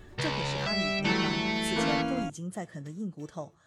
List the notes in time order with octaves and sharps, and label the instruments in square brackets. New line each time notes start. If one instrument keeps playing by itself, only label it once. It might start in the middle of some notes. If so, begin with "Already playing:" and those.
[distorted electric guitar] C#2
[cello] G3 [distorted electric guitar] E5
[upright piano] E3 F#3 [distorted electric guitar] A3 A4
[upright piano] E3 A#3 [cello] C#4 F5